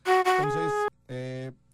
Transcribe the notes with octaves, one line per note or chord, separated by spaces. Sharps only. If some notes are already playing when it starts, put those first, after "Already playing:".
F#4
F#4
G#4